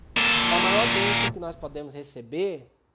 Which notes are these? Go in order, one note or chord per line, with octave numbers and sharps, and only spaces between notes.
A#2 A4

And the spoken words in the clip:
Então a maior bênção que nós podemos receber